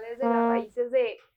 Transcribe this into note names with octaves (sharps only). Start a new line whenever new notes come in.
A#3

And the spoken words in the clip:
desde las raíces de,